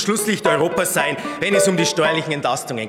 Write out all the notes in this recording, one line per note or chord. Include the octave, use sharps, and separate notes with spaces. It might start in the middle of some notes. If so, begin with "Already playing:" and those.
G#4
C#5 E5 B5
B4
E5 B5
D4
G#4 B4 D5
A4
C#5 E5 B5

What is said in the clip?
Schlusslicht Europas sein, wenn es um die steuerlichen Entlastungen